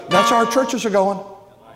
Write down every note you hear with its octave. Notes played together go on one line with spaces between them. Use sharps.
A#3 C#5 D5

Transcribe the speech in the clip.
That's how our churches are going.